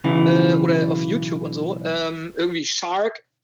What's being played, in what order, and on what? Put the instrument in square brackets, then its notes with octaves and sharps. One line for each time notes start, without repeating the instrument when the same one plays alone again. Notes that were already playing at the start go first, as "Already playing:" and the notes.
[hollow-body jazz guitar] B1 C#3 E3